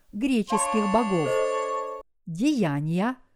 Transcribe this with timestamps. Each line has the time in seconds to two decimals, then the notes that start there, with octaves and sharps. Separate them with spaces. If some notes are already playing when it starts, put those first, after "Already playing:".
0.50 D4 C#5 F5 A5 C6
1.24 A4 C5 D#5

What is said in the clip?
греческих богов. Деяния,